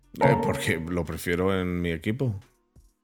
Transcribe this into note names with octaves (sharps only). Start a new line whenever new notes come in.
C#3 A#3 C#4 A4 A#4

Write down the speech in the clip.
Eh, porque lo prefiero en mi equipo.